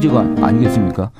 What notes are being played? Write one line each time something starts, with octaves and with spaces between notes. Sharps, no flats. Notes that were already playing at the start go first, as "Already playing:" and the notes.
Already playing: G#3
C3 A#3 D#4
G#3 A#3 D#4
C3 C4 F4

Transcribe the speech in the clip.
지가 아니겠습니까?